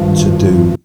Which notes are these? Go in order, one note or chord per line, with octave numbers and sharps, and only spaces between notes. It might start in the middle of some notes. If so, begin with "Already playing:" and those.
Already playing: G#1 G2 F3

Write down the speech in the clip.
to do